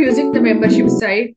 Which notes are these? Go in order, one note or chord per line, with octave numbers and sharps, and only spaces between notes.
F#4 A4
A#3 D#4 E4
F#3 G#3 B3 C4 E4
C3 F#4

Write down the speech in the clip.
using the membership site,